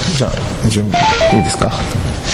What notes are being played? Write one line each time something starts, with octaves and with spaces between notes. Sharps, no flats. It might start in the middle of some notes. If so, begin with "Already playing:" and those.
F5
A5
A#4
E5
G5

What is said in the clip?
じゃあ準備いいですか。